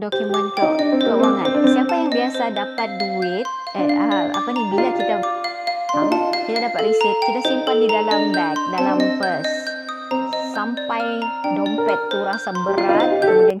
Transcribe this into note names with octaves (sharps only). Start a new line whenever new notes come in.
G4 C5
G4 D6
G5
D#4
D4 D#5
C4
C5
A#3
C4 D6
C4 C5
D4
C4 C5
A5
D#5
C5
C5
F5
F5
G6
C6
F5
D4
F5
D5
D6
A#5
G4
F4 F5
D5
D6
F5
F5
D4 C6
D#4
F4 A5
F5
F5
A4
A#5
G5
D#4 C5
A4
A#5
D4 D#5
G6
C6
C4 A5
D4
C4 D#5
G6
D#5
G6
D#6
C4 A#5
D#5
G6
D5
F6
A#5
D4 G5
D5
A#4
F6
C5
G6
C6
G4
F4 F5
F4
D#4
C5
G4
G4 G6
A4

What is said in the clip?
dokumen ke keuangan. Siapa yang biasa dapat duit eh uh, apa ni bila kita kita dapat receipt, kita simpan di dalam bag, dalam purse. Sampai dompet tu rasa berat, kemudian